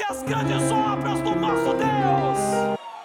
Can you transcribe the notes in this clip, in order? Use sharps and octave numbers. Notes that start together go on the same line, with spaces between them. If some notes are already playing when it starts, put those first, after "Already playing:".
C4
C#3
E4
C4
C#3
E4
E4
F3
A#4
C4
C#3
G4
G4
G#3
A#4